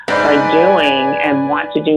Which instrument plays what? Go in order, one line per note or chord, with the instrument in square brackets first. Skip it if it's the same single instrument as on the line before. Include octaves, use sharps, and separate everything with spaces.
[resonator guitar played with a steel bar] G#2 [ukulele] D#4 C5 D#5 [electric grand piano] B4 D5 B5 [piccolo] G#5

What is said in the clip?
are doing and want to do